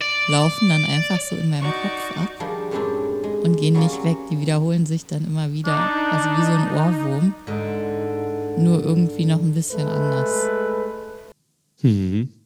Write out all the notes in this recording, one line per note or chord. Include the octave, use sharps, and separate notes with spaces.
D5
D#4 F#4 D5 C#6
D#3 F3 G3 D4 G#4 A#4
F#2 A2 G3 G#3 C4 D4
G#3
F#3 G3 A#3 C#4 F4
F#3
D4 D#4
G#2 D3
G#3 A3 B4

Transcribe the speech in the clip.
laufen dann einfach so in meinem Kopf ab und gehen nicht weg. Die wiederholen sich dann immer wieder. Also wie so ein Ohrwurm. Nur irgendwie noch ein bisschen anders. Mhm.